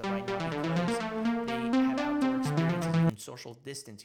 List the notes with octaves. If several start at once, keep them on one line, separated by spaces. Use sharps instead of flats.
G3
G3
E3
D3
E3
F3
A#3
A3
A#3
A#3
C4
D4
C4
D3
E3
F3
E3
E3